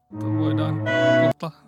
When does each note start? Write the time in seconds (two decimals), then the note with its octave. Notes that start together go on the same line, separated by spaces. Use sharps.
0.12 A2 D#4
0.86 B2 C#4 B4 C#5 E5